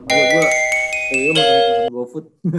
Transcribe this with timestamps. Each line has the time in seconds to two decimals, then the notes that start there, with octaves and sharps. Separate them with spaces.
0.10 B4 D#5 G5 C7
0.31 B6
0.42 C#7
0.52 C7
0.72 C#7
0.93 D#7
1.14 E7
1.35 A#4 C#5 F5 F#7